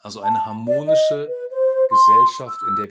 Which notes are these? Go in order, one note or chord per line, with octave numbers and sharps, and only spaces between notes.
A5
D5
D#5
B4
C5
C6
E6